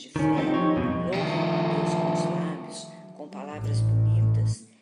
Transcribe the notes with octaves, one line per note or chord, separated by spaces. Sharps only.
D#3 C#4
F3 B3 C4 D#4 G4
D#4 C#5
F2 B2
D#3 F3 A3
A1 A2